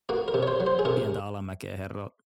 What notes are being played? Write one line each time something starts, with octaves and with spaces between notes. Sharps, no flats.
A#3 F#4
A#4
C3
C#5
C5
F#3
C5
G#4
C3 A#4